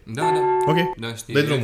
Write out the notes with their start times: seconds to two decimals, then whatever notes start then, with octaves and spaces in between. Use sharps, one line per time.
0.21 F#4 A5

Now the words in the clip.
Da, da. Ok. Da, știi, Dai e o drumul.